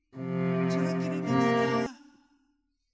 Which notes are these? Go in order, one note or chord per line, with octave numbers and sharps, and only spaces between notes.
C3 F3
C3 A#3